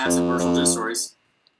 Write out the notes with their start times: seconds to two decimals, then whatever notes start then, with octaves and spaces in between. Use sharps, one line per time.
0.05 F2
0.39 F2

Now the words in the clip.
have some commercial gym stories.